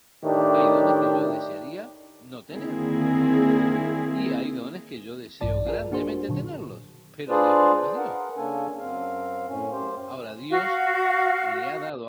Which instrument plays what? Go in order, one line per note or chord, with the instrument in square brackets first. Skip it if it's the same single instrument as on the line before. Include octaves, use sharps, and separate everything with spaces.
[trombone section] A2 D#3 D4 G4
[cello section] D3 D#3 A#3 C4 E4 G#4
[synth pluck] A#1 G2 E3 D5 A5
F4 G#4 A#4
A#3 D4 F#4 G#4 C5
A#2 D3 F#3
[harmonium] D4 F4 G#4 B4 C5 D5
A#4 F#5
C#3 A#3 C#4 D4 A4 G#5
F#2 C4 F5
A2 C#4
F#2 G4 C5
[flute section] F#4 F5